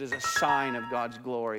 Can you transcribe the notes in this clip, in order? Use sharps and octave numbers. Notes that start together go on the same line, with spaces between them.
A#6
E6
G#6
A#5